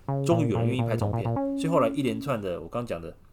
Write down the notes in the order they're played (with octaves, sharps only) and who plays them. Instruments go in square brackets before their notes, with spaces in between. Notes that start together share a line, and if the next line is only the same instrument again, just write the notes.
[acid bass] C#3
A#2
A#2
A#2
G#2
A#2
A#2
C#4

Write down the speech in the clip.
终于有人愿意拍这种片。嗯所以后来一连串的，我刚讲的，